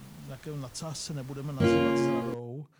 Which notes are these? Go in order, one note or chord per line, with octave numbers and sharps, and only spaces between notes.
A#3 C#4 F4